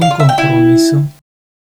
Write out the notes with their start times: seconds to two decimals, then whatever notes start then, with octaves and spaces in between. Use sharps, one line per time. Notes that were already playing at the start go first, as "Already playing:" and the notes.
0.01 F5
0.10 F4
0.20 E5
0.29 G5
0.38 E4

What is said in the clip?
un compromiso